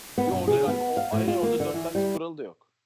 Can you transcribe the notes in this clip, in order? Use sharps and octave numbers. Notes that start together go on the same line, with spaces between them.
B3
F#2
G#4
B3
F5
A2
F4
A#3
D3
E3
G3